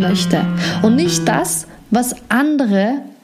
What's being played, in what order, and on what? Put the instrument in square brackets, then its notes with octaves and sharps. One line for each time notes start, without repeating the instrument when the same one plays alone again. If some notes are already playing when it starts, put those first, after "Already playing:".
[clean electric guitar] G#2 F3
F#3
F3
D#3 F3
E3
G#2 F3
D#3 E3